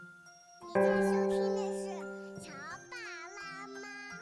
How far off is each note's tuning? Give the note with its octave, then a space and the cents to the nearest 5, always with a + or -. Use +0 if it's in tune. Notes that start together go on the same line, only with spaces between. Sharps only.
G3 +0 C5 +0 G#5 -35